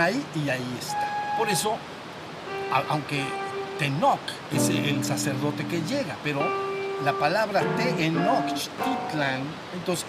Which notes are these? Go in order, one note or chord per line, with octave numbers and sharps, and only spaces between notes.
G#5
G4
G4
B2 G#3 D4
G4
D#3 E3 F#3 A3 A#3 A4
D3 C#4 F5
G2 G3 A#3 C4 C5 F#5